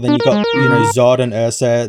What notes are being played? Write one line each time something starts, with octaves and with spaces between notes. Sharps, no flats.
D4
A#4
G#3
A#4